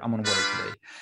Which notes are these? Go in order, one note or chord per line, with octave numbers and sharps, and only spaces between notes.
G3 D4 F4 B4